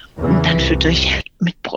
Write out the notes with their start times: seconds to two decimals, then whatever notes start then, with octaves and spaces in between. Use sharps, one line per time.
0.19 E2 C#3 E3
0.57 C2 F2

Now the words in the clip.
Und dann füttere ich mit,